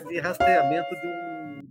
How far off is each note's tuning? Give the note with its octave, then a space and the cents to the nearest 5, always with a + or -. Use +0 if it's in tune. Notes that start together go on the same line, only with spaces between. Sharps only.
C#5 +0 F5 +0